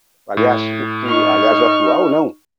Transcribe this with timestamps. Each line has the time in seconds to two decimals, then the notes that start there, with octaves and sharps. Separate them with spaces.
0.37 A2
1.06 D#4 C#6 F6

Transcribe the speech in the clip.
aliás, o que, aliás, o atual não,